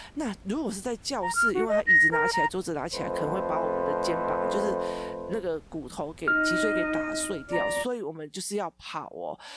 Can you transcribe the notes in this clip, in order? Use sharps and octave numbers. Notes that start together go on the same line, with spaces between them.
A#5
F6
F#4
D#5
A#6
A#4
A#5
F2 A3 B4 C5
D#4 D#5 F6
D5 A#5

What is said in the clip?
那如果是在教室，因为他椅子拿起来，桌子拿起来，可能会把我们的肩膀。就是那个骨头给脊椎给打碎掉，所以我们就是要跑哦。